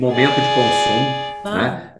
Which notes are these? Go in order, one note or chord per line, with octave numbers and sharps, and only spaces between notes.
G#4 D5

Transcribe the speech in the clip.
momento de consumo. Ah. Né?